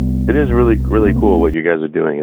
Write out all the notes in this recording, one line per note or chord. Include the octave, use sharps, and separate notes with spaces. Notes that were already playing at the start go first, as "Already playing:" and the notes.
Already playing: C2 C3 G3 B3
C2 C3
D4
C2 C3 A3 C4
B3
A3 C4
C4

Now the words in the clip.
it is really really cool what you guys are doing.